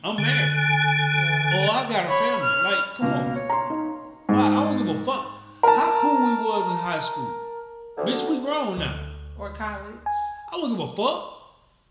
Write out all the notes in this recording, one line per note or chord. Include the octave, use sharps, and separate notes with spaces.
D3 G#5
C#5 B5
F6
C#2 B2 A#3
C#5
A#5 C6
D#4
G#2
A#4 A5
D2
D2
G#5